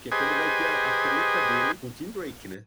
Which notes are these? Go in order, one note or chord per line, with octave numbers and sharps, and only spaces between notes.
G4 G#4 B4 C5 D#5 G#5